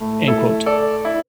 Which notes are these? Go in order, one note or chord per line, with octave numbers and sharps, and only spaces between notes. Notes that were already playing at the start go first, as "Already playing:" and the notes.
Already playing: A2 A3
E4 A4
A4 D5
E4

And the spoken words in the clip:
End quote.